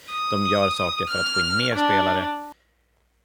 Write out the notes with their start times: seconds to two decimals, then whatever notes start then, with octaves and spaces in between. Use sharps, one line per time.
0.12 D#6
1.10 F6
1.75 D4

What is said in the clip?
de gör saker för att få in mer spelare